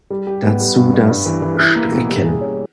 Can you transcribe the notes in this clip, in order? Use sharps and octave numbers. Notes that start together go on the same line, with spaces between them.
G3
G4
B3
G3
G2
G2
G2
E3
E3
E4
A#3
B2
G3
G#4
C#4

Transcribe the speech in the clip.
dazu das Strecken.